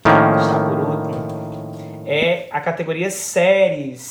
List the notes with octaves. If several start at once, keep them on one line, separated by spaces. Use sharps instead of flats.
A2 D#3 F3 A#3 C#4